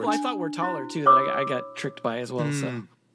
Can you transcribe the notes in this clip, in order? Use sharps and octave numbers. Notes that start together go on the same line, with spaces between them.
D4
E4 F#4 C5
C#5 F5 B5 D6 E6